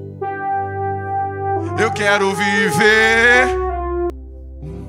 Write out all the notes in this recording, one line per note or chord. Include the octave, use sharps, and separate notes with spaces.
G4
E4
F4
F#4
G4
G#4
G4
G#4
A4
G#4
G4
F#4
F4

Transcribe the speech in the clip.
eu quero viver.